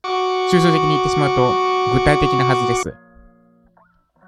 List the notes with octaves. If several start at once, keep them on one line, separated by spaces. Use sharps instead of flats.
F#4 C#6 D6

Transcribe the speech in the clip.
抽象的に言ってしまうと具体的なはずです。